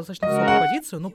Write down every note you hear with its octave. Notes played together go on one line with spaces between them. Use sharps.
C#3 G#3 F#4 A#4 D#5
F#5